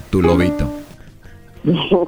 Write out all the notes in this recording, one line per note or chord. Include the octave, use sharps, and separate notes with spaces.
G#4
C#4
D4